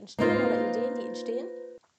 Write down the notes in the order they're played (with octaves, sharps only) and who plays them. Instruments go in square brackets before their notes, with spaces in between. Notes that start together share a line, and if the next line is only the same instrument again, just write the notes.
[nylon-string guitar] A#3 D#4 F4 [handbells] B4 C5 A#6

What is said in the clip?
entstehen oder Ideen, die entstehen